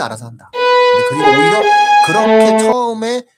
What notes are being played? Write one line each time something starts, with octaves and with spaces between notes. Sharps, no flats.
B4
G#4
G#5
A3